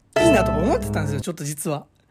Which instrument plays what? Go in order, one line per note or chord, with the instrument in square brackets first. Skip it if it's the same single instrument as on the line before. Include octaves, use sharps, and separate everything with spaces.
[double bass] C2 A#2 [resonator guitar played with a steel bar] A4 E5
[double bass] G#2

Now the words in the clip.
いいなとか思ってたんですよ、ちょっと実は。